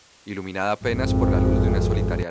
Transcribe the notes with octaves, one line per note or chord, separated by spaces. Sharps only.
G#1 F2